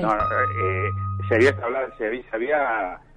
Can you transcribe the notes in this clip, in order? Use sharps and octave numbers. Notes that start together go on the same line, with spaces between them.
G2 D#6